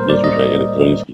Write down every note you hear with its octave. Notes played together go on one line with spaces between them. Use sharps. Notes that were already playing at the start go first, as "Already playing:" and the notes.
Already playing: A2 G3 A#3 A#4 C5
D5
D#5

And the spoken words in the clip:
dnes už aj elektronické